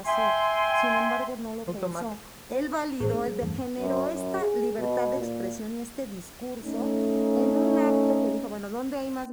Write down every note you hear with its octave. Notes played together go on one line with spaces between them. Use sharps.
E5 G5 G#5 C6
A1 A2 G#4 C5
A3 B3 D4
F#3
E2 G2 A3
F#2
F#2
G#4
B2
A#2
A3 C#4 D#4